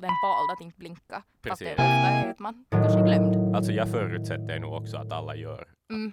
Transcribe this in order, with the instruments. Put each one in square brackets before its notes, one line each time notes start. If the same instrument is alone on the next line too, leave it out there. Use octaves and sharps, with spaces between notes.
[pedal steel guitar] B5
[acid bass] C3 [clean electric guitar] A#3 E4 G4 [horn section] G#5
[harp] A2 D#3 F#3